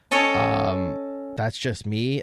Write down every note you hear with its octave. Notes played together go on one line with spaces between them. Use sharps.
C#4 A4 C#5 D#5 A5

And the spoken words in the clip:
Um, that's just me.